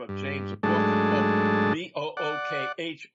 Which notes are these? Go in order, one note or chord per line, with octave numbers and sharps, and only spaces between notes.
G2
G#2 F#3 G#3 A3 D4 A5
D5 F#5